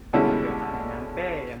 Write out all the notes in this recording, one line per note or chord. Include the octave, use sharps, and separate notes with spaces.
B2 D3 G3 G#3 C#4 E4